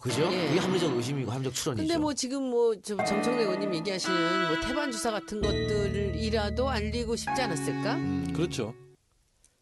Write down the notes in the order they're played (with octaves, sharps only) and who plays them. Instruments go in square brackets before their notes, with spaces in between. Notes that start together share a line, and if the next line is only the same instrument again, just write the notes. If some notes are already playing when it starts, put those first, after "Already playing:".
[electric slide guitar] A2 F#3 A#3 D4 D#4 F4
F3 B3 D#4 F4
[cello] E3 D4 [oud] A3 [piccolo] D#5 [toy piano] F#5
[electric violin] E4 F#6
[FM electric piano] A#1 D#2 A3 D#5 B6
[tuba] C#3 [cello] F#4 [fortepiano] G#5